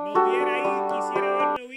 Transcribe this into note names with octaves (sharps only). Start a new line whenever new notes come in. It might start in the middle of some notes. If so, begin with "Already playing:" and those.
Already playing: D4
G3 F#4 A4
D4
G3
D4
G3 G4
D4